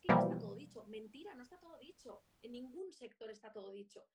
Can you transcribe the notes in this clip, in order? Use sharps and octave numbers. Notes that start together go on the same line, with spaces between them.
B2 E3 F3 G3 A#3